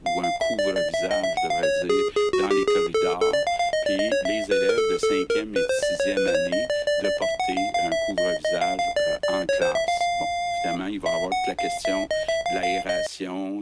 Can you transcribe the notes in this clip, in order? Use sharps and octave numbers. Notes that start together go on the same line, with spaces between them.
F5
F5
E5
D5
D5
E5
D#5
E5
F#5
F5
C#5
G#4
G#4
F#4
G4
G#4
A4
A4
D5
F5
F5
D#5
D5
D#5
C#5
E5
B4
A#4
A4
A4
A#4
B4
C5
D5
C#5
B4
C5
C#5
D#5
D5
D5
D5
E5
F#5
F5
F5
E5
D#5
D#5
F5
F5
D5
D5
C#5
C5
E5
F5
F5
E5
F#5
F5
E5
D#5
E5
F5
F5
D#5